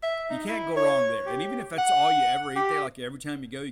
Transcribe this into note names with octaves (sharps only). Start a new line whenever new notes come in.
E5
D#4
E4
C#5
G4
F#5
G4